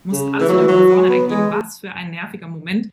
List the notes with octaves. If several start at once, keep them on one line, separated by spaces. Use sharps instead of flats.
C#3
E3
F#3
E3
F#3
F#3
B3
G#3